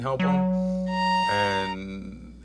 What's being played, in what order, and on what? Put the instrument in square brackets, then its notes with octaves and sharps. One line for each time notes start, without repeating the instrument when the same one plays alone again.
[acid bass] F#3
[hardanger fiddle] A#5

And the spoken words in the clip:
help them. And